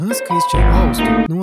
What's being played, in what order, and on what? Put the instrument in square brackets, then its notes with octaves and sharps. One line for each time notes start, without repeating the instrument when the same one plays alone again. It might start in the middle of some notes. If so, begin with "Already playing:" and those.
[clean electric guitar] C5
B5
[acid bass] G#1 [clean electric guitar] D#3 F3 B3
[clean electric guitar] A#3 G5
[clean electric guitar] D#2 A#2 A3 [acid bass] D#4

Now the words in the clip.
Hans Christian Olsto, não